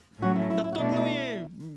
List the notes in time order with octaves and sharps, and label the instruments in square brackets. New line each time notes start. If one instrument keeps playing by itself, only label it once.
[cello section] A2 F#3 A3 C#4 [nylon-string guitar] F#4
[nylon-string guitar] E4
E4
E4
F#4
[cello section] B2 A3 D4 [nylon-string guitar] E4
[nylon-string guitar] E4